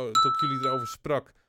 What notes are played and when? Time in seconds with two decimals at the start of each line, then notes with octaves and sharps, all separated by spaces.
0.15 E6
0.39 E6
0.63 E6